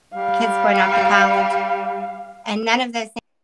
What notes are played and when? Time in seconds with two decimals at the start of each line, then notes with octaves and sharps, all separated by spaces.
0.14 G3 F5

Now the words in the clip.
kids going off to college. And none of those